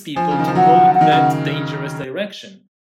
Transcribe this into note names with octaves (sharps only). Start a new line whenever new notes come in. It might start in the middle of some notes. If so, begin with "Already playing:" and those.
F3 G#5
C#3
D#3
F3
F#3 F#5
F#5
D#3
C#3